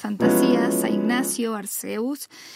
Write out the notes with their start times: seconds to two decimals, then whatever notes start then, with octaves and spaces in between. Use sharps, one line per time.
0.20 F3 F#3 G#3 B3 C#4 E4